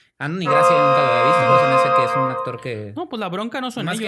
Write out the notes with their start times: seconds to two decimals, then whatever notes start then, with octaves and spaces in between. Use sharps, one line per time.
0.45 A#3 C5 D#6